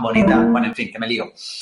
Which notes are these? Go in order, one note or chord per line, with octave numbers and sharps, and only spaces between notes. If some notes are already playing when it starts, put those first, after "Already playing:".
A3
G3
E4
A#3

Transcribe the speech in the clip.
bonita. Bueno, en fin, que me lío.